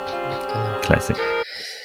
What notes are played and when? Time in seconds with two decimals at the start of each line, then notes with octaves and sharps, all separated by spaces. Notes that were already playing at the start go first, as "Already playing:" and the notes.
Already playing: C#3 G3 C4
0.12 F4
0.47 G#4
1.18 F3 G#3 A#4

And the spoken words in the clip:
Genau. Classic.